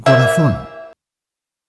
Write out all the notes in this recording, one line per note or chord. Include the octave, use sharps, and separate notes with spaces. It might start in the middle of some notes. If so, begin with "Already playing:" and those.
E3 G3 A#3 E5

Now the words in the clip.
corazón.